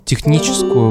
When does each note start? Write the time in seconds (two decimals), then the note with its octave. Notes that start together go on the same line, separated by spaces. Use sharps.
0.24 A3
0.36 G3 A#3
0.47 C4
0.59 F#4
0.70 G4